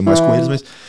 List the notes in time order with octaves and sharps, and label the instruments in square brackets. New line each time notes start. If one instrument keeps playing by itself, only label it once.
[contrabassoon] E3